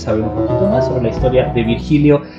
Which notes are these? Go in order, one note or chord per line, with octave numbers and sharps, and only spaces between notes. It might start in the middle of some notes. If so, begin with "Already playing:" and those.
A2
G#2
A2
B2
C3
B2
C3
E3
D3
C3
D3
D3
C3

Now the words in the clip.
saber un poquito más sobre la historia de Virgilio